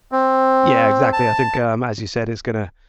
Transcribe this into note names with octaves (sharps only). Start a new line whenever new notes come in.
C4
A5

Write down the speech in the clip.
Yeah, exactly. I think, um, as you said, it's going to